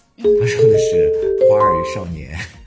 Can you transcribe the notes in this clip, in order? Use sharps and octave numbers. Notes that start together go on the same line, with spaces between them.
G#4
A4
D#5
A4
G4
C5
C6